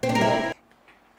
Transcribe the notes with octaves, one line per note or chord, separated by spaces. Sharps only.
C4
D4
A#4
E4